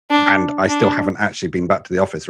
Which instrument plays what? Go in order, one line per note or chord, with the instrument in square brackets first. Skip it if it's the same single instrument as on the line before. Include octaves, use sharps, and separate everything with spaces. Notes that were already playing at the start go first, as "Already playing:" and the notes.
[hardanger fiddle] D4
D4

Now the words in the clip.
and I still haven't actually been back to the office.